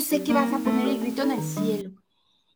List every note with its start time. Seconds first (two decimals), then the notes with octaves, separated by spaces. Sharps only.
0.11 F#3 C4 G4 D5
0.29 G3 A#3
0.47 C4 D#4
0.65 A3 C4
0.84 G4 A#4 D5
1.02 C4
1.20 D#4 A4 D5
1.38 D#3
1.57 G3 D4